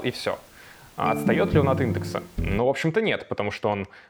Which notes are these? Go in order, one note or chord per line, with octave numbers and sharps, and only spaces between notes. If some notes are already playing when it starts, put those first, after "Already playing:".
D3 A3 D7
F#2 F3 A3
G2 D#3 D4
E1 E2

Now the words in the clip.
и все. А отстает ли он от индекса? Ну, в общем-то, нет, потому что он